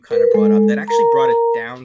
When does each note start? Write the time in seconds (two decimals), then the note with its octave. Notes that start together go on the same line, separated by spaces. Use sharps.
0.11 A#4 B4
0.31 G#3 A4
0.88 A#4 A#5